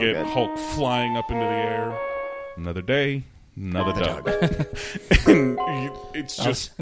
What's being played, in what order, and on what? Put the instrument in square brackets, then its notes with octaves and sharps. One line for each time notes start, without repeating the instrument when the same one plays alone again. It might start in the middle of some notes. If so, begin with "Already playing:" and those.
[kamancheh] D#4
A5
A#3
C#5
[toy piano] D#4 D5 E5 A#5 C6
G#4 B4 D5 D#5 G#5
F#4 G#4 A#4 C5 C#5 E5
F#5 C6